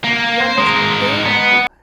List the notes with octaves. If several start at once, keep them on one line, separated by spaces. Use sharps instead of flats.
A#3
C5
G#3 A#4
B3